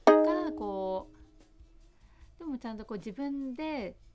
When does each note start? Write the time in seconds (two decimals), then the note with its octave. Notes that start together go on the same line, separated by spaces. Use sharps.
0.07 D#4 G#4 D#5